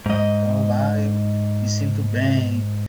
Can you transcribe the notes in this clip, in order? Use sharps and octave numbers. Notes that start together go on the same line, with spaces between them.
G#2 D#5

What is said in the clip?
cara. Então lá eu me sinto bem,